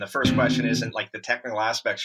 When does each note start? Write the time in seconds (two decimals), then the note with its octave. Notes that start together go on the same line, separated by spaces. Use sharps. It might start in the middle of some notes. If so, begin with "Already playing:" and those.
0.25 B2 D#3 C4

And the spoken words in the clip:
The first question isn't like the technical aspects.